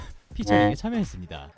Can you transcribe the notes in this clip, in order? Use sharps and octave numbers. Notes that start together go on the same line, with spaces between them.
G#2